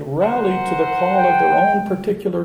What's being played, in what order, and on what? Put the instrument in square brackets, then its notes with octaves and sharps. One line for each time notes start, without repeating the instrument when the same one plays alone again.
[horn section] A#4 C5 F#5
[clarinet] G5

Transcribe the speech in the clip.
rally to the call of their own particular